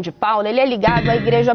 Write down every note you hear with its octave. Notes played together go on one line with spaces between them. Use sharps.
E3
D3
C#3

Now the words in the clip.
de Paula, ele é ligado à Igreja